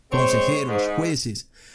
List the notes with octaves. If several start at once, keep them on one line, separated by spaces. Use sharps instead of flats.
G#3 C4 C5 C#5
G#2